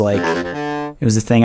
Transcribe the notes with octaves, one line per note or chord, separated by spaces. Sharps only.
F2
E2
F2
F2
D3